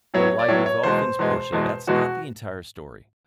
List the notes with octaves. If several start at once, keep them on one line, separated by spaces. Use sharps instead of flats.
A2 F#3 B3 C#5
D5
A2 F#3 B3 C#5
C#5
E2 B2 G#3 C5
E2 B2 G#3
E2 B2 G#3
E2 B2 G#3 F#4